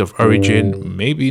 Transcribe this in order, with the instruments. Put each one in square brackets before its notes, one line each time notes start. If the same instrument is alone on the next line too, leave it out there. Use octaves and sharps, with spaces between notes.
[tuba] G2